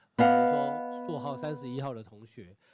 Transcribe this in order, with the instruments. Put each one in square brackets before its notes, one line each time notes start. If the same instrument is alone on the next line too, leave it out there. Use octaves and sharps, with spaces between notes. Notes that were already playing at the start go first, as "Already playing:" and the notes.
[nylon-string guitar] B3 D#5 F5 F#5